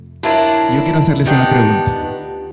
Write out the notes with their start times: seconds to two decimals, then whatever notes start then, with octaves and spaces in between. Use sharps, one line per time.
0.23 D4 E4 F4 A#4 C#5 D5
1.26 D#3 B3 D4 D#4 G4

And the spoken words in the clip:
Y yo quiero hacerles una pregunta.